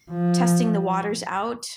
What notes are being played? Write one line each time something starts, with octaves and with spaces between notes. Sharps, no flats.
F3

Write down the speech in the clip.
testing the waters out